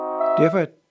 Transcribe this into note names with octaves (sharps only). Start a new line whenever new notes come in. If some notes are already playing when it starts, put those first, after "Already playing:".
Already playing: C4 D#4 F#4
E5